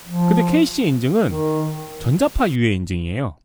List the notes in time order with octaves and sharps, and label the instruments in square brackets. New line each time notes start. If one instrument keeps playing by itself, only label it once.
[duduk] F3
D#3